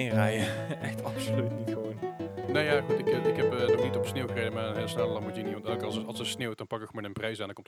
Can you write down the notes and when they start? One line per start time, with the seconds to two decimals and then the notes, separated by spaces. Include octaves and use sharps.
0.10 A2
0.34 A2
0.57 E3
0.81 A2
0.98 B3
1.03 A2
1.16 C4
1.26 A2
1.33 C4
1.50 A2 D4
1.67 E4
1.73 G3
1.84 E4
1.97 E3
2.02 F#4
2.19 G2 E4
2.37 F#4
2.43 G2
2.48 F#4
2.55 G4
2.66 E3
2.72 A4
2.89 G3 A4
3.07 A4
3.13 E3
3.25 A4
3.36 G2
3.42 A4
3.59 G2 B4
3.68 A4
3.78 G2 B4
4.05 G2
4.28 G2
4.52 G2
4.75 E3
4.98 G2 B4
5.22 F#3
5.45 A3 G4
5.68 G2 F#4
5.91 A3
6.14 G2